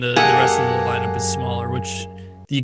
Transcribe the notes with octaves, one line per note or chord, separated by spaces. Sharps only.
F#2 G#3 A#3 G4 A4 F#5 G#5